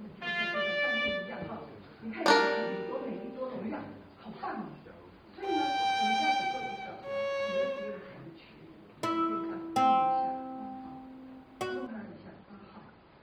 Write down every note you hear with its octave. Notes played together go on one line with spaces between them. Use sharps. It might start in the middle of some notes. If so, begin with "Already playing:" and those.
F4
D5
G3 D4 A#4
G5
C#5
E4
C4
F#4